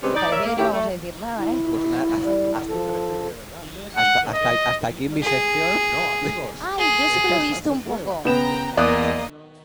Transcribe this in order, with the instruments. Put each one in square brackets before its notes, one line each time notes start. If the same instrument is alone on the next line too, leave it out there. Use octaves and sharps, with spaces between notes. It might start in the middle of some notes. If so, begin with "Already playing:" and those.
[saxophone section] C3 D#3 G#3 C4 C#4 B4
D#4 D5
A#4 C#5 D5 E5
A#3
D#3 C#4 E4 F#4 G4
A3
[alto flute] E4
[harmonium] G3
F3 A4
[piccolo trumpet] F#5
D#5
[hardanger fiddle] G#4
G#4
[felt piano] C#3 [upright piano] B3 E7 [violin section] G5 A#5
[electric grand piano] E2 [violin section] A#3 D#5 [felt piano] D5 D#6 F#6